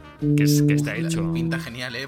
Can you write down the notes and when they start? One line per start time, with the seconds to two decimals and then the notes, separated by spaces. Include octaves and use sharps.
0.22 D3
0.93 E3